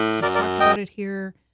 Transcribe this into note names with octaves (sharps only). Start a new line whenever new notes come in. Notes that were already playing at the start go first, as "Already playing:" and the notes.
Already playing: A2
F#2 A#4 D5
A#4 D5
D#5 G5